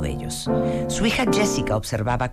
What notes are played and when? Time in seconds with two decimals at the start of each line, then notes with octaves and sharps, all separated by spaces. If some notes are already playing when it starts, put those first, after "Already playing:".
Already playing: D#2 D3 F3 A#3
0.46 D#2 D3 A3 C4 F4
1.27 C3 G3 A#3 D4 G4